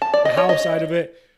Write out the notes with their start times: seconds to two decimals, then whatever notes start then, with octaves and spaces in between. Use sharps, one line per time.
0.02 A5
0.13 D5
0.25 D#5
0.37 C#5
0.49 D#5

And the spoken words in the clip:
the how side of it,